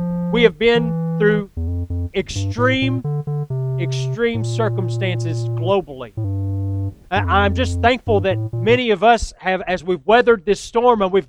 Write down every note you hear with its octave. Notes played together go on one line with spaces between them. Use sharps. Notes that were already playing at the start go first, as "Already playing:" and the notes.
Already playing: F3
E3
E2
F2
F2
G2
A2
A#2
D3
D3
C3
A2
A#2
A2
G2
G2
F2
E2
F2
G2
A2
A#2
A#2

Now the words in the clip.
we have been through extreme, extreme circumstances globally. I'm just thankful that many of us have, as we've weathered this storm and we've